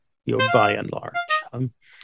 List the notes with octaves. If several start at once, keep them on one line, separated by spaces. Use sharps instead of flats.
C5
F5
F5
D#5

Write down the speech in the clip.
you know, by and large. Um,